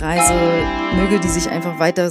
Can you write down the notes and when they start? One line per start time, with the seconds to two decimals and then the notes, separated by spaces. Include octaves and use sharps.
0.17 G3 C4 D4 E4 C5 F5 G#5 E6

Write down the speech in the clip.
Reise möge die sich einfach weiter